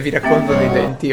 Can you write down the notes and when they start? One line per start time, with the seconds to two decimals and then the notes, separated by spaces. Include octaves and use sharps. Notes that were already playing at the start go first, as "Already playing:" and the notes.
0.23 A#3 C4 G4 E5
0.49 C2 G2 F3 G#3 C#5
0.68 F#3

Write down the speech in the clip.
vi racconto dei denti